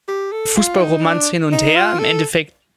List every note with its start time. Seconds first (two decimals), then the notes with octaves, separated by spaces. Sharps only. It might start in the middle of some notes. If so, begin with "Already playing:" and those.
0.08 G4
0.32 A4
0.57 F4
0.81 D#4
1.04 D4
1.52 D#4
1.76 F4
1.99 A4